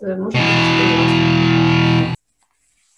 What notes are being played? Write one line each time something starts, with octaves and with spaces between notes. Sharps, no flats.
B2 E3